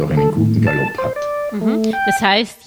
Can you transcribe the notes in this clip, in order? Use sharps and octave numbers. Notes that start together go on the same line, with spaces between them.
A4
A2
A5
C5
D5
A3
G5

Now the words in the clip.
auch einen guten Galopp hat. Mhm. Das heißt,